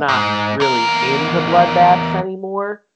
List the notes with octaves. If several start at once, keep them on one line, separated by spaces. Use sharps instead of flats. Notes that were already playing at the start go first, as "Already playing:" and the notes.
G#2
E2 A#4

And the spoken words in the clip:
not really into bloodbaths anymore.